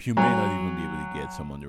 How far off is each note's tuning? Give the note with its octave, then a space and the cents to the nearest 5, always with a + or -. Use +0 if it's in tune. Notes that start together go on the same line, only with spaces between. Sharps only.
F#3 +0 G#5 -45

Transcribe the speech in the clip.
you may not even be able to get someone to